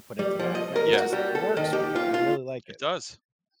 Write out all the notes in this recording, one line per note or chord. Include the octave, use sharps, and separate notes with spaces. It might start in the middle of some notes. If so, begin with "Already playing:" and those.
G3
F3
D#5
A#4
F#4
G3
A4
D#3
G4
F4
F4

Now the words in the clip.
put into that and it Yeah. just it works for me i really like it It does.